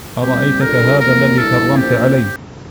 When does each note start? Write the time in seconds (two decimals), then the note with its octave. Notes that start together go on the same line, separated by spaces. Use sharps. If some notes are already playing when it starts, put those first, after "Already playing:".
0.22 A#2 G3 C4 G4
0.61 G3 D4 F4 A4 A#4
0.99 E2 C3 F3 A#3 A#4
1.38 G2 F3 A#3 E4 A4
1.76 F3 A#3 D4 F4 G4 C5